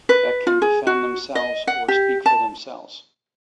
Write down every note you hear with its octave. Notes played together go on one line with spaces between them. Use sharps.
B4
F4
G#4
F#4
D#5
F#5
G4
A5